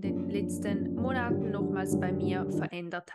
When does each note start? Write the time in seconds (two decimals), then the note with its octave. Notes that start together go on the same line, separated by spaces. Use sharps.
0.03 F#2 C#3 F3 A#3 D4
0.34 F#2 C#3 F3 A#3 D4
0.65 F#2 C#3 F3 A#3 D4
0.97 F#2 C#3 F3 A#3 D4
1.28 F#2 D3 G3
1.60 F#2 D3 G3
1.91 F#2 D3 G3
2.22 F#2 D3 G3
2.53 D#3 G3 D4